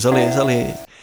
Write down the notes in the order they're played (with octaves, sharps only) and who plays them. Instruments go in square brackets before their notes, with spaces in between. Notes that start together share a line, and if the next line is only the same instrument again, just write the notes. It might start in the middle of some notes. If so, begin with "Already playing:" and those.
[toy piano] C#4 E4 C5 D5 E5 F#5